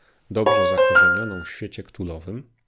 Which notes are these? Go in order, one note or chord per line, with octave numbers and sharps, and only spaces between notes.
C#5
C5
F6